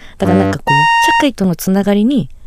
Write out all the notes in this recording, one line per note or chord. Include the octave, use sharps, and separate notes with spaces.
G2
A#5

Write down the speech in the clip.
だからなんかこう社会とのつながりに